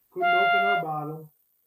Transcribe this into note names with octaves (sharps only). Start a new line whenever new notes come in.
F5